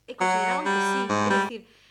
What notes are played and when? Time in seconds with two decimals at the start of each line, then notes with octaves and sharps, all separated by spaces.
0.21 F#3
0.65 G3
1.09 G#2
1.30 G3